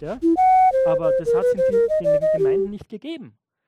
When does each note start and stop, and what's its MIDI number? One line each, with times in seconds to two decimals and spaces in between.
0.23 0.34 64
0.37 0.72 78
0.72 0.97 72
1.03 1.19 72
1.26 1.38 70
1.41 1.52 71
1.58 1.69 72
1.72 1.87 70
1.89 1.99 75
2.04 2.17 74
2.22 2.38 75
2.39 2.63 67